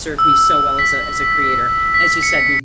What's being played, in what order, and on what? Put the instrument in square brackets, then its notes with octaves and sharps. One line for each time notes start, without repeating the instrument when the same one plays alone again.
[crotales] E6
B6
B6
C#7